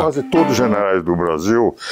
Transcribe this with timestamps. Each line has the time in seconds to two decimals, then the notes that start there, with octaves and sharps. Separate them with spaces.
0.14 C4
0.36 D#3 G3 D4 A4 B4 D5 A5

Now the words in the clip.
Quase todos os generais do Brasil